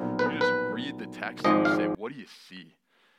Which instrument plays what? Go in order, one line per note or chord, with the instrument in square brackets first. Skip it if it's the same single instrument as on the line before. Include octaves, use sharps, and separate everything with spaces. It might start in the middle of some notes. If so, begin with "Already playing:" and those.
Already playing: [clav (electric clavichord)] B1 A#2 F3
B4
B4
G#1 G#2 F3 G#3 D#5
F5